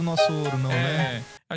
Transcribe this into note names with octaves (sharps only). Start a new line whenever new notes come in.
G#4 D#5 G5
C#4 F5 G#5
G4 G#5 C6
G#4 G5 A#5